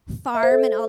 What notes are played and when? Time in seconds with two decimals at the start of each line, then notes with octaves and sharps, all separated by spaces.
0.35 E5
0.43 C5
0.51 A4